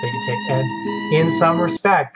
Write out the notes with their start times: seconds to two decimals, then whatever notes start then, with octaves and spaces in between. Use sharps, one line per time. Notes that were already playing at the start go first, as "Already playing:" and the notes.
Already playing: G#3 A#5
0.13 G#3
0.49 E3
0.85 G#3 B5
1.21 E3
1.57 G#3